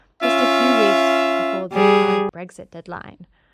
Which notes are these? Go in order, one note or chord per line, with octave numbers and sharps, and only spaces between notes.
C#4 F4 E5
G3 G#4